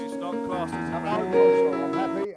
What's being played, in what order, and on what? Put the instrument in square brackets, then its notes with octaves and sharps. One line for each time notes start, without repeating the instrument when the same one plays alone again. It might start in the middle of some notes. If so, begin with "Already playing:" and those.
Already playing: [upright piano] A#3 C#4
C#4
A#3
E2
E2
E2
F#3
[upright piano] C#4 [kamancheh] A#4
[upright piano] C#4
E4
E4